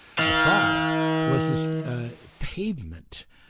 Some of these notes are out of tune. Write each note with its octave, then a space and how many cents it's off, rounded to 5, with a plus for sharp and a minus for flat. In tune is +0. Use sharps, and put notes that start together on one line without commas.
D#3 +45 F5 +0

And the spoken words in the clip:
uh, saw was this uh, pavement